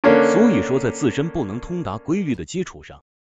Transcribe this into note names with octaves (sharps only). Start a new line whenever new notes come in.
D3 A#3 C#4 D4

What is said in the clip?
所以说，在自身不能通达规律的基础上，